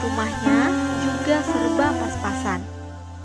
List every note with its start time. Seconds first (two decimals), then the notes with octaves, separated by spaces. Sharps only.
0.46 C#4
1.48 E4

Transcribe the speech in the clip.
rumahnya juga serba pas-pasan.